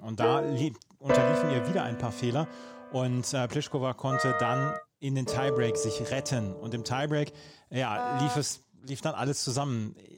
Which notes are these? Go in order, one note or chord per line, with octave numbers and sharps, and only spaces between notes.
E4 A#4
B3 B4 C5 D5 E5
A#4 D#5 F5 D#6
D#2 D3 A4 C#5 D5
B3